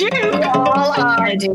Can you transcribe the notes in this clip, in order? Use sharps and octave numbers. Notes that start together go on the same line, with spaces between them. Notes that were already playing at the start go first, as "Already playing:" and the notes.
Already playing: F#2
F3
E4
F#2 F4
F4
C#3 E4
D4
F#2
C#3
F#2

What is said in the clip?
We all are, dear.